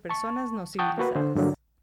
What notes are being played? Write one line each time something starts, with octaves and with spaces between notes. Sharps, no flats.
A5 C#6
F#5 G5 A5 C#6 D#6
A#3 F#4 B4
D3 C5
G2 D3 F#3 A#3